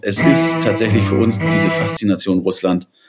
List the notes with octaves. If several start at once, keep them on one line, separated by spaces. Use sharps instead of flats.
E3
G2
E3